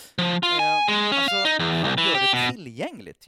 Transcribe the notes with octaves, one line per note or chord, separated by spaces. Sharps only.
F3
F4
G#5
G#3
C#4
F5
D#4
E2
C2
E3
G4
B2